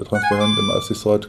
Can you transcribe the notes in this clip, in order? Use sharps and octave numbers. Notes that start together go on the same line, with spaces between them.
F#5
G#5
C6
D6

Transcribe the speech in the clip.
transparent im Aufsichtsrat